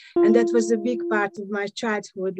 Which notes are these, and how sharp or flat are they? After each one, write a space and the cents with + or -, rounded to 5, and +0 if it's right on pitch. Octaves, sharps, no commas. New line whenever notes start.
F4 -25